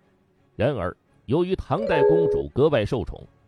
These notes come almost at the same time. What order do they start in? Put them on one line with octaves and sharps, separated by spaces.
C#5 D5 B4 A5 G#4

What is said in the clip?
然而，由于唐代公主格外受宠，